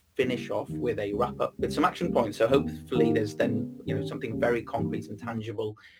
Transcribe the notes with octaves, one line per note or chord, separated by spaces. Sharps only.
C#3 G3 A#3 E4 G4
D#2 D#3 A#3 D#4
C#2 C#3 G3 C#4 G#4
C#2 C#3 G3 C#4 G4
C#2 C#3 G3 A#3
E2 D#3 A#3
D#3 A#3 D#4 G4 A#4
C#3 G#3 B3
G2 D#3 G3 C#4
D#2 C#3 G3 C#4
G2 E3 G3 A#3 D#4
A#2 A#3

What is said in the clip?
finish off with a wrap up with some action points. So hopefully there's then you know something very concrete and tangible